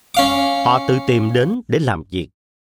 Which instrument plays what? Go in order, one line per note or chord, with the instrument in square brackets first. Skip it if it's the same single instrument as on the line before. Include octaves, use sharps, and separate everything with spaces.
[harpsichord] C#4 F5 D6